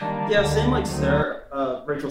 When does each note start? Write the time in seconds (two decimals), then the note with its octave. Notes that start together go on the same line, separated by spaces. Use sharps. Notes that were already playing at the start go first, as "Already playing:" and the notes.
Already playing: D#3 G3 A#3 D4
0.37 D2 D3 D#3 G3 D4
0.88 D2 D3 D#3 F#3 A3 C4 D#4